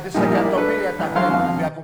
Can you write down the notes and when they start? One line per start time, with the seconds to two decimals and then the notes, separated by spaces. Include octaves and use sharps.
0.14 A#1 A#2 G3 D#4
0.31 E4 A#4 D5
0.55 D4 A4 B4
0.99 A1
1.15 D3 F#3 A4 F5 C6 F6
1.30 F2 F5